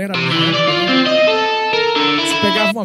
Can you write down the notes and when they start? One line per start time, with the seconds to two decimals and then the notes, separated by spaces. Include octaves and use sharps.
0.15 C3
0.31 E3
0.54 D5
0.67 F4
0.89 C4
1.07 D#5
1.28 A4
1.73 A#4
1.96 D3
2.18 E4
2.31 E4
2.58 E5